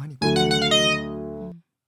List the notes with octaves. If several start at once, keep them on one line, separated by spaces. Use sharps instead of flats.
D2 D3 F#3 G#5
F#5
F#5
F5
D#5